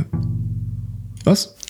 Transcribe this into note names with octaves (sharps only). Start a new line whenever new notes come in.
G1 A#2 E3